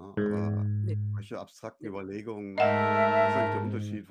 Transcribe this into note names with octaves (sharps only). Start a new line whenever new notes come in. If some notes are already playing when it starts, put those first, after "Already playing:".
G#2
G#2 A3 A4 A#4 D#5 E5 F#5